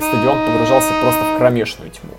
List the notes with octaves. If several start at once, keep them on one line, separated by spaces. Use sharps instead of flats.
D#4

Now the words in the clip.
стадион погружался просто в кромешную тьму?